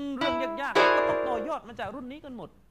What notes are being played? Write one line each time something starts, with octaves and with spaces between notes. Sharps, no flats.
E4
E4 F#4 G#4 A#4 C5 D5